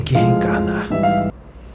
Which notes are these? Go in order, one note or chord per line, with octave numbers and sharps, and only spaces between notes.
A2 F3 G#3 F5
G#2 E3 G3 E5
F5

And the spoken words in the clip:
que reencarnar.